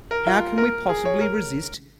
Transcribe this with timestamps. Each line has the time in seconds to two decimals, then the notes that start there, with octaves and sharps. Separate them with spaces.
0.11 A#4
0.27 F4
0.58 A#4
0.89 G#4
1.05 C#5
1.21 A#4